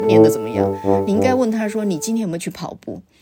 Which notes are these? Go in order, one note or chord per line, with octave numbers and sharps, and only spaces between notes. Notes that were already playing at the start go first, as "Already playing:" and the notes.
Already playing: A4
A2
G2
G2
G2